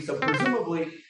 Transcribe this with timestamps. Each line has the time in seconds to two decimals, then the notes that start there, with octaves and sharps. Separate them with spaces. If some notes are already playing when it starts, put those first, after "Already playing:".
0.22 C4
0.28 A4
0.34 C5
0.40 G4
0.46 F#4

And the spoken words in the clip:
So presumably,